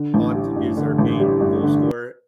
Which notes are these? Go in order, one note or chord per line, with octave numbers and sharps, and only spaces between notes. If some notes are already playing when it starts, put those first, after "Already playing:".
Already playing: D3
A1
G3
G2
D3
A1
G3
G2
D3